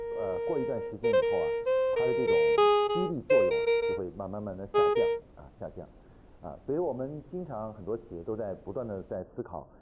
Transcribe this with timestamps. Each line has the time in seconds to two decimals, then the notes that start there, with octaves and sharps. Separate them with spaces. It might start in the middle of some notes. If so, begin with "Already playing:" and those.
Already playing: A#4
1.04 A#4
1.13 C5
1.22 A#4
1.66 C5
1.96 A#4
2.27 A#4
2.58 G#4
2.89 G#4
3.30 C5
3.50 A#4
3.67 A#4
3.82 A#4
4.75 G#4
4.95 A#4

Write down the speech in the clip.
呃过一段时间以后啊，它的这种激励作用啊，就会慢慢慢的下降啊下降啊。所以我们经常很多企业都在不断的在思考，